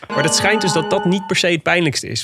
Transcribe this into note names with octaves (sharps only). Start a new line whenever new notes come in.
G#3 A#3 D5 A5 F#6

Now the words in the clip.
Maar dat schijnt dus dat dat niet per se het pijnlijkste is.